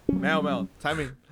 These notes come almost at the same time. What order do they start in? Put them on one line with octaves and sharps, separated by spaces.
C#4 F#3 A#3 G3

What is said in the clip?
没有没有，财明，